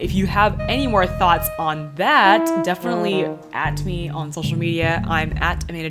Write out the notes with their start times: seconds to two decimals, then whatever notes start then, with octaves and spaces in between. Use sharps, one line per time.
0.04 E1 C#2
0.60 D#5
2.25 E4
2.83 F3
3.12 D#3
3.65 G1 D3
4.01 D3
4.43 A#2 D3 G#3
4.82 F#2 C3 D#3 E3
4.94 E1 A2 F#3 A3
5.31 G#1 D2 D#3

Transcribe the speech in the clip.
if you have any more thoughts on that, definitely at me on social media. I'm at Amanda